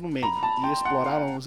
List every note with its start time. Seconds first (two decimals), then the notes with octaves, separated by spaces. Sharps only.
0.23 A#5 B5
0.43 A5
0.64 G5 C6
0.85 F#5
1.06 F5